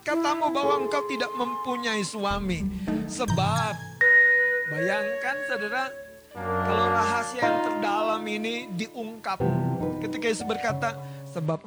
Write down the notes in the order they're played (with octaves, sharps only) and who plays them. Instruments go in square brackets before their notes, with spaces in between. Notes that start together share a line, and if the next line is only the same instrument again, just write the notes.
[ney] E4
[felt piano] G#4 A4 [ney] C6
[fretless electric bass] E1 [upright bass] A3
[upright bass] C#2 [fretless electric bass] F#3 G3
[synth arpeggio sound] D#3 A3 D#4 [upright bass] A#3
[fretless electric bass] G#2 E3 [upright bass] C3 D#3 [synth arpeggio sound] A#5 G6
[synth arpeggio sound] G#5 G#6
[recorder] B4 [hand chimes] A#6
[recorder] C#5
[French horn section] F#2 [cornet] A#3 [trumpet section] D4
[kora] D#4 F4
[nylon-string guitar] C3 E3 F3 G3 B3 C4
D#4 B4
D5 F#5
C#3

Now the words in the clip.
katamu bahwa engkau tidak mempunyai suami. Sebab, bayangkan saudara, kalau rahasia yang terdalam ini diungkap. Ketika Yesus berkata, sebab